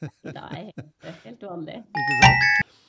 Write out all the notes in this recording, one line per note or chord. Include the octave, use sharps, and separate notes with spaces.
G#5 A#6
A#6 E7
G5 A5 A#5 B6
G#6 A6 C#7